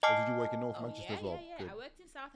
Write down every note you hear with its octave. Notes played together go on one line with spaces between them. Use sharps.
D#5 G#5 A5 D6 F6 C7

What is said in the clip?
or did you work in North Oh, Manchester yeah, as well? yeah, yeah. Good. I worked in South.